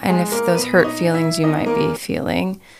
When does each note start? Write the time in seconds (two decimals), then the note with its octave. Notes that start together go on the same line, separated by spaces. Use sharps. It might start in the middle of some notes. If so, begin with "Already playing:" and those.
Already playing: E2 B2
0.10 G#3 G#4
0.32 A#3 A#4
0.55 A#2 B3 B4
0.79 C#5
0.84 D#4 D#5
1.14 E4 E5
1.44 E2 D#3 D#4 D#5
1.66 A#3 A#4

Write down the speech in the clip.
And if those hurt feelings you might be feeling